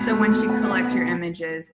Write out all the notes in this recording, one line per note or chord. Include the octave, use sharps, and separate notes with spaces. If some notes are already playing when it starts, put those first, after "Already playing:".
Already playing: B2 B4
A3
B2
B3
B3
B2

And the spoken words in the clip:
so once you collect your images,